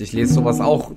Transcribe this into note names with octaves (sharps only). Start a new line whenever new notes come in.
C#4
B3
D#3